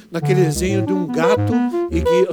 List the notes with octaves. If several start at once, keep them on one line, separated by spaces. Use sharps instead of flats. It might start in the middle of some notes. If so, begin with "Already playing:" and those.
D3
C#2
A2
D4
B3
B4
G#2
B3
F4
D#2
B4